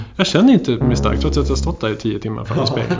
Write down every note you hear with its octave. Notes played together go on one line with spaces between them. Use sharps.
C#2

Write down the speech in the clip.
Jag känner inte mig stark trots att jag stått där i tio timmar framför spegeln.